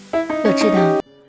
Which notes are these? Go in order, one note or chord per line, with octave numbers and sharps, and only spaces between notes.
E4
D#4
C#4
D#4
G4